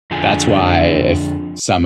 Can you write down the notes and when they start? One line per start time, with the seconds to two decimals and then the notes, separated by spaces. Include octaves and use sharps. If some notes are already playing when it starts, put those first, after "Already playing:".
0.11 F2 D3 D4 F4 G#4 G#5